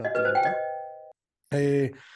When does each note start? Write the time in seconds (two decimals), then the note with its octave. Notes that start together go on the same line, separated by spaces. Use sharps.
0.05 D#5
0.15 B4
0.25 C5
0.35 G5
0.45 D#5